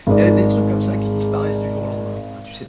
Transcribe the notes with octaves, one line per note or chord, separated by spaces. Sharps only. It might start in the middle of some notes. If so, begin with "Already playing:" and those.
G#1 G#4 D5